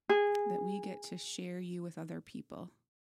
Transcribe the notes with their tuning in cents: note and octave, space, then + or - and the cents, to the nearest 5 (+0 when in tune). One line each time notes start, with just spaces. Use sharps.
G#4 -20